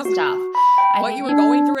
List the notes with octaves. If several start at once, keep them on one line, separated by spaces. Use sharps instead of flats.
F#4
B5
G5
D4